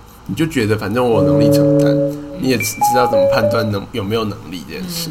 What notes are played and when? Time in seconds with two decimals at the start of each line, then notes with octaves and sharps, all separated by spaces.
1.14 D3 C#5
2.60 D7
2.81 G#5
3.13 C#5
3.43 D5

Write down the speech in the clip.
你就觉得反正我有能力承担，嗯你也知知道怎么判断能有没有能力这件事。